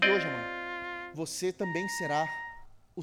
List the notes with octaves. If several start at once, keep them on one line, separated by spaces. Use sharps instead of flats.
C4 F4 D5 D#5
A#5